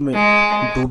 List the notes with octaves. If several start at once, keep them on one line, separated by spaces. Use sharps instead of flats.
G#3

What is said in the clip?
में डूब